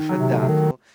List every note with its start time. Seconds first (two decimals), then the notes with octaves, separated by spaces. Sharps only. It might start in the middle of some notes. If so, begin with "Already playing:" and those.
Already playing: D#3
0.09 F#3
0.19 C3
0.30 A3
0.41 C3
0.49 D#3